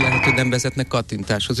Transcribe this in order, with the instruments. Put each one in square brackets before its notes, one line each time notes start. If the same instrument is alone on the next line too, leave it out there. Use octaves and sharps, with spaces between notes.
[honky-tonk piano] D7
D#7
C#7